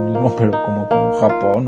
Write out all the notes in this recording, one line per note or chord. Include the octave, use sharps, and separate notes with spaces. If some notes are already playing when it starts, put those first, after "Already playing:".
Already playing: F3 D#4
A#3
D#4
A#3
F4